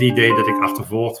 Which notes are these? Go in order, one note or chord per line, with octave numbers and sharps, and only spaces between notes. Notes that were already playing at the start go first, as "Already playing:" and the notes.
Already playing: G4 D5
D4
C5 C6
D4